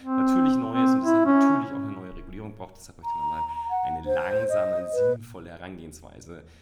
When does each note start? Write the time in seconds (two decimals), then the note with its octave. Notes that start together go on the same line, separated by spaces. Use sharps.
0.01 C4
0.72 C4
1.02 E4
1.26 C#4
3.04 A#5
3.70 F#5
4.07 C5
4.49 D#5
4.93 B4